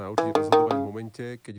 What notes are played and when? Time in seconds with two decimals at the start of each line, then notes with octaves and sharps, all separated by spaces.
0.18 E3
0.35 D#3
0.52 D#3
0.71 C#3